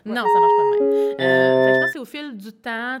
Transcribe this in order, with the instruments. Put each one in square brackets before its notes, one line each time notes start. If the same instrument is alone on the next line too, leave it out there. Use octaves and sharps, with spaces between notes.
[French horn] G#4 [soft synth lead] A#5
[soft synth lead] C#4
[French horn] C3 [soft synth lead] A6